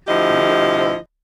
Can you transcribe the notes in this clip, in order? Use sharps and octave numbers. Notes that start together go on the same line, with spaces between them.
D2 F3 E4 G4 D#5